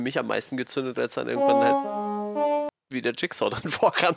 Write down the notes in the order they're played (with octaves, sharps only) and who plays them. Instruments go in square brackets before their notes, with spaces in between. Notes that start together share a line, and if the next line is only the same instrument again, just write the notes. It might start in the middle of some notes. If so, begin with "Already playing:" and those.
[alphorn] C#4
G#3
D4